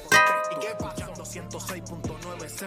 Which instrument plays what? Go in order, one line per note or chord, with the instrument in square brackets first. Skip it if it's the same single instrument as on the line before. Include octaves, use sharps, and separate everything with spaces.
[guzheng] C5 D#5 B5